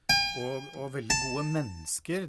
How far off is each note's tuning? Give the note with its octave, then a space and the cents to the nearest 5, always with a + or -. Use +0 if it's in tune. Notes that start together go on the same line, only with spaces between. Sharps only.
G5 +45
A5 +5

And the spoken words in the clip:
og, og veldig gode mennesker.